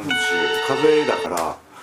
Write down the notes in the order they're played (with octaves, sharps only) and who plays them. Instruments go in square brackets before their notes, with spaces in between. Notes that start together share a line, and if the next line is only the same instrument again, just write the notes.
[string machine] A4 A#5 [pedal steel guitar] F#5